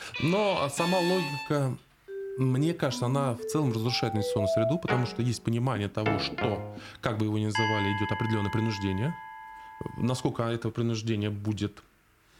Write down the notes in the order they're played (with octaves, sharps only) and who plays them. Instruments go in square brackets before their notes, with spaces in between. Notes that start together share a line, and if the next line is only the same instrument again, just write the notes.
[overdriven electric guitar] B4 D5
[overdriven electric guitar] C#4 [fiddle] A5
[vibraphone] G4
B3
A4
G5
B4
E5
[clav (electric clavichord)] F#3 G#3 F#4 A#4
C#2 E3 A4 F5
G#2 F4
[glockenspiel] A5 B5 G#6 C7 F#7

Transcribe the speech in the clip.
Но сама логика мне кажется, она в целом разрушает инвестиционную среду, потому что есть понимание того, что, как бы его ни называли, идет определенное принуждение. Насколько это принуждение будет